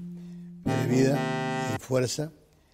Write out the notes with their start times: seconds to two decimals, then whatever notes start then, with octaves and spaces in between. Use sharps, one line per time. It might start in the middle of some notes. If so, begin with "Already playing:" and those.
Already playing: F3
0.66 C3 D#3 A#3 C#4
0.89 A#2
1.12 C3